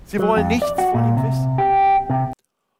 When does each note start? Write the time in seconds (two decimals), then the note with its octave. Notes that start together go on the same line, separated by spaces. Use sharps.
0.19 F#3
0.37 F2
0.62 D5
0.78 F#4
0.94 A#2
1.17 C3
1.58 G4
2.10 C3